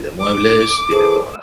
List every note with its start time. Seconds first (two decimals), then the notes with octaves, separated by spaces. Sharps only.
0.20 D6
0.91 E3 G#4 A4 C5